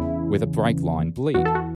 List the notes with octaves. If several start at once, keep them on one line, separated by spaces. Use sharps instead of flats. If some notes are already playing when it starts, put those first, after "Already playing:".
Already playing: E2 C#3 E3 E4
E2 E3 F#4
A4
F#4